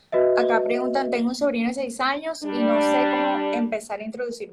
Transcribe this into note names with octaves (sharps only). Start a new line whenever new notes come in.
F#4 B4 D#5 E5
G3 D4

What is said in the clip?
Acá preguntan, tengo un sobrino de seis años y no sé cómo empezar a introducir